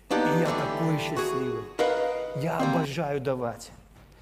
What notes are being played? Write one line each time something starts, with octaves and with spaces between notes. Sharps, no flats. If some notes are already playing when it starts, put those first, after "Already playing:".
A#3 B3 D4 D#4 G4
D3 E3 G3 A3
F#4 G#4
A#4 B4 D#5 F5 F#5
G3 A#3 C4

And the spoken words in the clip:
И я такой счастливый. Я обожаю давать